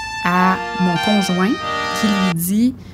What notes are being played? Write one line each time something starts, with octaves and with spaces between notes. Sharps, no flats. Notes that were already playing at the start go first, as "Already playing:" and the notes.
Already playing: A5
A#3 F4 A5
G5
D#5
A#3 D4 G4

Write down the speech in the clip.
à mon conjoint qui lui dit